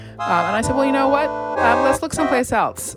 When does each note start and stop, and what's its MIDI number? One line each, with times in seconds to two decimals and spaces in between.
0.20 0.57 77
0.20 0.57 80
0.20 0.57 84
0.20 0.57 87
0.20 0.57 88
0.62 1.54 57
0.62 1.54 62
0.62 1.54 71
1.56 1.95 63
1.56 1.95 67
1.56 1.95 72
1.56 1.95 73
1.56 1.95 80
2.17 2.38 60
2.17 2.38 66
2.17 2.38 75
2.17 2.38 76
2.17 2.38 79